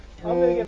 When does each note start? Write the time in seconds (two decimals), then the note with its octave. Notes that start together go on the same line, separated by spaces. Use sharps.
0.22 F3